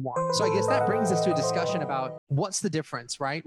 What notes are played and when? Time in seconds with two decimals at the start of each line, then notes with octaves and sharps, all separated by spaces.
0.16 E3 C5
0.30 B4
0.36 A2
0.42 A4
0.55 A2
0.68 D#5
0.73 A2 E5
0.81 F#5
0.93 A2 G5
1.12 E3 F#5
1.31 E3 D#5
1.43 C5
1.50 E3
1.57 B4
1.69 F#3 D#5
1.89 D#3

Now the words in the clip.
want. So I guess that brings us to a discussion about what's the difference, right?